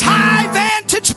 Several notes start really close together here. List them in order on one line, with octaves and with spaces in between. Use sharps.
A#3 E3 A3